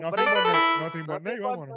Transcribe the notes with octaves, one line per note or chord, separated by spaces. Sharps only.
A4
D5
B4
A4
E4